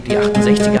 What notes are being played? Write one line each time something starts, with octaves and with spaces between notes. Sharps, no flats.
G#3
G#3
G#3